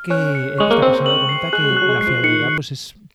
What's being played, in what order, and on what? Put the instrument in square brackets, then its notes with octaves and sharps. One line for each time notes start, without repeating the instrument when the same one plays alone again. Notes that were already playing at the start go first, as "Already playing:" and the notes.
Already playing: [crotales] F6
[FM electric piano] C#4 [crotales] F#6
[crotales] C#7
[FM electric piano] G#3 [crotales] C#6
[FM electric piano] A#3
[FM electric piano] C4 [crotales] F#6
[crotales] F#7
C7
[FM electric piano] G#3 [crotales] F#6
[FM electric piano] F#3
[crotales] F#6
[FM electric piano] F#3
G#3
[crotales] C7
[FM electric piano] F3
[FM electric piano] D#3 [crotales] C#7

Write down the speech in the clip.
que, esta persona te comenta que la fiabilidad pues es